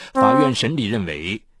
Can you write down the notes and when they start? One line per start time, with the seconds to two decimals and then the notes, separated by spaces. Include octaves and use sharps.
0.16 C4